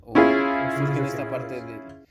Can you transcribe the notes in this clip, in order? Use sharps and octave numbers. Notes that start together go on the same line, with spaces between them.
C#4 E4 F4 G#4